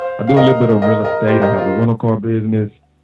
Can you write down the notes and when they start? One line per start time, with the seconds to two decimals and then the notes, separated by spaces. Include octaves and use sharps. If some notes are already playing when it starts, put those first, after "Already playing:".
Already playing: C5 F5
0.27 F5
0.37 A#4 D#5
0.82 A#4 D#5
1.04 A#4 D#5
1.27 G4 C5
1.42 A#4 D#5
1.57 F4 A#4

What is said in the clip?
I do a little bit of real estate. I have a rental car business.